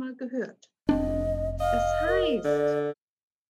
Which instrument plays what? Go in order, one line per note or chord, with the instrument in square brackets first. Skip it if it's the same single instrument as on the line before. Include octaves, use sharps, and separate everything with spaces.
[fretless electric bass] F1 C4 D4 [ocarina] D#5
[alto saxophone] D#5 [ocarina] F5
[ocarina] A#4
[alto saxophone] D3 [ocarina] D5